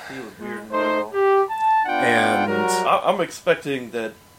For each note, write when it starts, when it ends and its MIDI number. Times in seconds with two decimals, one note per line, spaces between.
0.40 0.60 56
0.72 1.00 57
0.72 1.00 63
0.72 1.00 72
1.13 1.42 67
1.49 1.81 81
1.85 2.47 59
1.85 2.47 62
1.85 2.47 65
1.85 2.47 78
1.85 2.47 79
2.47 2.86 54
2.47 2.86 55
2.47 2.86 66
2.47 2.86 70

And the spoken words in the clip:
he was weird in general. And I, I'm expecting that